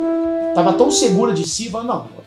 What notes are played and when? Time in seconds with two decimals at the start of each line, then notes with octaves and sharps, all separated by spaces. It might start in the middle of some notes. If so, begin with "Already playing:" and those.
Already playing: E4
0.63 G4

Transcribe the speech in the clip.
estava tão segura de si, falando, não,